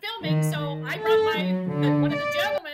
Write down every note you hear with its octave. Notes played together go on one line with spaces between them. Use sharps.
D#3
D#3
A4
F#3
D3
D5